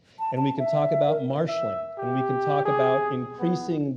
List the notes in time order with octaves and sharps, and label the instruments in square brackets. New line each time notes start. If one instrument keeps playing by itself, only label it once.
[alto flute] A5
A5
E5
A#4
[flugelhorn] E5
G4
G#4
B3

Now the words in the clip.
And we can talk about marshland. And we can talk about increasing